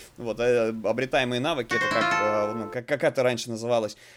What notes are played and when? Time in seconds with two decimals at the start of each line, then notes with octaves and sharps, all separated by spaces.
1.71 F#4
1.81 C5
1.91 E4
2.01 F4
2.11 A4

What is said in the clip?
Вот, э, обретаемые навыки, это как, э, ну, как, как это раньше называлось,